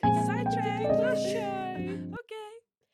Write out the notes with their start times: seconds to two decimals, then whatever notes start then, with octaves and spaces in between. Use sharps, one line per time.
0.03 A#2 F3 G#3 C4 G#5
0.46 G5
0.84 D5
0.89 D3 G#3 C4 D#5
1.76 G2 F3 C4